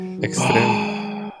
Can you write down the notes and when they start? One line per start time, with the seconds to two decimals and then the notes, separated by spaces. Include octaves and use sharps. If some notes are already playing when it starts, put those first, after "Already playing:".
Already playing: F#3
0.18 D#3
0.36 F#3
0.54 G#3